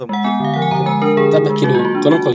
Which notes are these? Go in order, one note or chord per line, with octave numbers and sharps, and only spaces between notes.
G#3 F#5
B3 G#5
D3 F5
F3 F#5
G#5
D3 A#5
G#3 G#5
D4 A#4
D3 G#4
D3
G#3
F#3 F#4
A#3 F4
F#4
D4
F#3 F#4